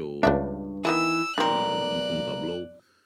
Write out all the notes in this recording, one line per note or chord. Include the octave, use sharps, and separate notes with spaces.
C#2 G2 D4 B4 D5 E5
D#3 E3 B3 E4 E6
B1 D#3 C4 A#4 D5 F#6